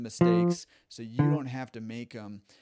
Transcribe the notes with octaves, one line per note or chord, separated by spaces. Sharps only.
F3
D3